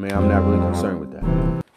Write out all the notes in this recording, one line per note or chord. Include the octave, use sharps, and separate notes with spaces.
F2 G3 C4
D#1 C3 E3